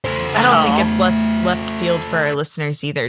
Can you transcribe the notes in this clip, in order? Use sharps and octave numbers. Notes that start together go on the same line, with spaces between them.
A3 C5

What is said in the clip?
So, I don't think it's less left field for our listeners either.